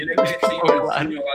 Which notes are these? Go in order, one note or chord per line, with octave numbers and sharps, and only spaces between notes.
C5 E5
C5 E5
B4 D5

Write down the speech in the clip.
Ele é se ficou claro.